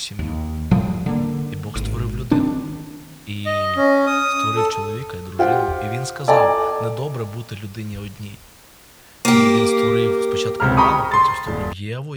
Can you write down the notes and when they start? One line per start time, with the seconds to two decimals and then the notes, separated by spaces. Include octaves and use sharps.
0.19 D#2
0.71 F#1 A2 F3 G3
1.06 D3 A#3
1.75 G#1
2.31 D#3 C4 D4
3.46 D#5
3.76 C#4
4.07 D#6
4.56 A4
5.39 F4 G4 C5 F#5 G5
6.28 A4 D5 D#5 G5 G#5 A#5
9.25 A#3 G4
10.60 C#2 C4 G4 A#5 F6
10.77 G5 A#5 B5 C#6 D#6
11.11 C6 A6
11.46 D#1